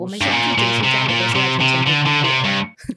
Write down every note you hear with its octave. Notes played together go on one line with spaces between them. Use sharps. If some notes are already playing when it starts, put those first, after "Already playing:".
G2
A#2
A#2
C3
A#2
C3
C3
D3
D3
C3
G2